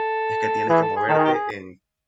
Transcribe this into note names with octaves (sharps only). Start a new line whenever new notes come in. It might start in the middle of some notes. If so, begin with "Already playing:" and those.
Already playing: A4
E3 G#4
A4
G#4
D#3 A4
G#4
G4
G#4